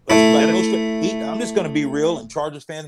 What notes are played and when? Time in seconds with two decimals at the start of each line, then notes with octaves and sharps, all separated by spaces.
0.10 A3 E4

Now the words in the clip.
Let's by no stretch. I'm just going to be real and Chargers fan.